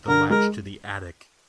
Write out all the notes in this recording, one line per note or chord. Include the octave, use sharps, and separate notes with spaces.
D3 A#4
G#3 A#4